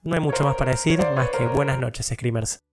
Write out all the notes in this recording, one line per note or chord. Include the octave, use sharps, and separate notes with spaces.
C#5
A#4 C5
C#5
C5 D5
B4 C#5
A#4 C5